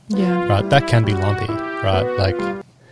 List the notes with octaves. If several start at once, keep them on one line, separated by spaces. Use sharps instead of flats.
B3 F4
G3 E4
G3 F#4
E4 G4
B3 F#4
F4
G3